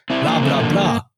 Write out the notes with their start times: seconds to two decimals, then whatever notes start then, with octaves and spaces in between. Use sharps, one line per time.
0.10 C4 E4
0.26 F3 A#3 D4
0.43 A3 C4
0.59 D3 A#3